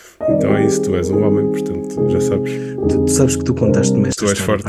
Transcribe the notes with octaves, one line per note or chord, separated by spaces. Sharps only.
D#5
D#3 G3 C4 D#4 D5
A#4
G4
G#4
A#4
D#3 G3 C4 D#4 G#4
C3 F3 G#3 C4 D#4 G#4
G4
F2 D3 G#3 D#4 G#4
C5
C3 G3 D4 A#4